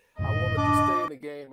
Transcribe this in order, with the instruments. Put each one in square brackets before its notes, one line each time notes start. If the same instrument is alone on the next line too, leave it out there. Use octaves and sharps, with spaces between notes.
[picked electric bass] F#1 A2 D3 [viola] D#5
[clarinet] D4 [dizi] D6